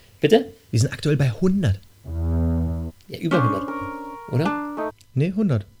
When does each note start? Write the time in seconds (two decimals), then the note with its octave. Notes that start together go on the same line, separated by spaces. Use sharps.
2.06 E2
3.31 C#4 D4 C5 C#6
3.68 A#4
4.45 D4 A5
4.77 A3 D#4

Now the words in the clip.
Bitte? Wir sind aktuell bei 100. Ja, über 100. Oder? Nee, 100.